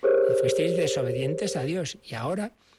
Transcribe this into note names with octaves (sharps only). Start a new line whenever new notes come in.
G4 G#4 A#4 C5 C#5